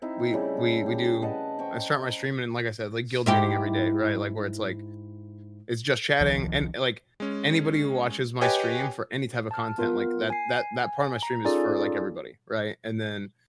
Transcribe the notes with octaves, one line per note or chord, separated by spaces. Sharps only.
C4 D#4 E4
C#3 G3 A3 E4
G4
B4 D#5 F#5 A5
C5 G5 A#5 C#6
G#2 E4 G4
D#1 C2 D#3 F3
G#3 C#4
G4 B4 C#5 D#5 G5 G#5
A5 F6
B3 F4 A#4
G#5 C7
G#5
A#5
C#4 D#4 F4 G#4 A4 D5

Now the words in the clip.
we we we do i start my stream and like i said like guild meeting every day right like where it's like it's just chatting and like anybody who watches my stream for any type of content like that that that part of my stream is for like everybody right and then